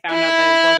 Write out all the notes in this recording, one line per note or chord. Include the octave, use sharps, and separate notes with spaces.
E4